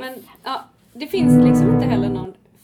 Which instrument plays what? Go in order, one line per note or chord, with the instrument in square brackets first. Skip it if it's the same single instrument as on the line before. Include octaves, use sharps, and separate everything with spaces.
[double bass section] A#1 D3 D#3 B3